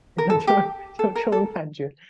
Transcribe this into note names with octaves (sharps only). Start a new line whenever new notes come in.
A#4
A4
G4
A4
A#4
A4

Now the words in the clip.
就就这种感觉，